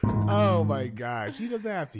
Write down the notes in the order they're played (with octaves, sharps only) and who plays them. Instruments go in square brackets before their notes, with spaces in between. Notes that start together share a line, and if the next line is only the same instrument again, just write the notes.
[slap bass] G#2 E3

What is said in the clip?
Oh my gosh, he doesn't have to.